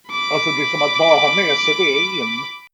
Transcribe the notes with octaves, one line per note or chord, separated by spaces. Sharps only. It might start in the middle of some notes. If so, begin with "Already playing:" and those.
B5 D6